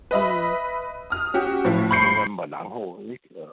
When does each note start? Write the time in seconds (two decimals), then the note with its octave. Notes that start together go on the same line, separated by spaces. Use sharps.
0.11 B4 D#5 E5 B5
1.10 D#6 F6
1.34 C#4 F#4 G4
1.65 A2 F3 E4
1.91 B5 C#6 G6 C7 C#7